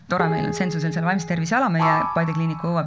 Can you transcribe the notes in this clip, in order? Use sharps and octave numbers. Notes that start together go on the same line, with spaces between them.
G#4
G#5 A5 B5 C#6 D6 E6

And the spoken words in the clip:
tore, meil on Sensusel seal vaimse tervise ala meie Paide kliiniku õue